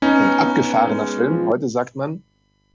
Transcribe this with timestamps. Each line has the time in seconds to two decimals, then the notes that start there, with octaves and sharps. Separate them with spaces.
0.02 B3 C#4 D#4
0.46 B3
0.88 G#3
1.31 F3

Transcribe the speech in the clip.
Ein abgefahrener Film. Heute sagt man,